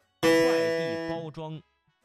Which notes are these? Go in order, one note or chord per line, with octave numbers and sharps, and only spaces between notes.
E3